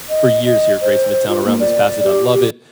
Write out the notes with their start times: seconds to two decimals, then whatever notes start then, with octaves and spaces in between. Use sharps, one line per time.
0.09 D#5
0.44 D#5
0.82 C5
1.28 F4
1.46 A#3
1.60 D5
2.04 G4
2.34 G4